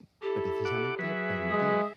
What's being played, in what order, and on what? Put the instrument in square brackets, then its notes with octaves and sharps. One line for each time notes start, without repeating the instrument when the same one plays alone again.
[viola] E4 A4 [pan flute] G4
[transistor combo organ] F#5 D6
[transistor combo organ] F#3 B4 [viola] G#4 E5
[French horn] G#3 [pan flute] D#6